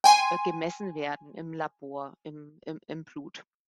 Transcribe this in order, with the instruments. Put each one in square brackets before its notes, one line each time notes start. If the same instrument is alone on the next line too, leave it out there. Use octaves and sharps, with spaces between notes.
[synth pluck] G5 G#5 C6 D#7